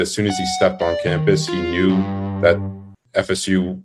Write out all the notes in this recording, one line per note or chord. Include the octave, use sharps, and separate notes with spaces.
F#5
D5
D#3
F4
G2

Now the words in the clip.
as soon as he stepped on campus, he knew that FSU